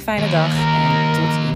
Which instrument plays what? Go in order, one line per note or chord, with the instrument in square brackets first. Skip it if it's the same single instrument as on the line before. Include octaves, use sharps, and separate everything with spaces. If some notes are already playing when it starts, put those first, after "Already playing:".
[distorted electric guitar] D#2
[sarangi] A#4